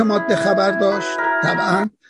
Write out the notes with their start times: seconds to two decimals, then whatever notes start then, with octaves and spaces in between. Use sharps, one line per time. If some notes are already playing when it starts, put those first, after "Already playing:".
Already playing: C#4 G#4
0.10 E4
0.36 E4
0.63 E4
0.92 F#3 B4
1.18 E4 A#4
1.45 F#3 A#4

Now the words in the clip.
ماده خبر داشت طبعا